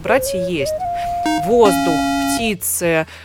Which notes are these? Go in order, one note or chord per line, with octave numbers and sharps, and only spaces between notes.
C5
C#5
C#5
D#5
F#5
F5
D#4
C#4